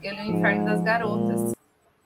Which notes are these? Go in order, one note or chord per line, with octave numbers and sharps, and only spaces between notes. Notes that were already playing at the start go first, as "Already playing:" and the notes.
Already playing: D#3
G#2 F3
A#2 G#3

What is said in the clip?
Eu li O Inferno das Garotas,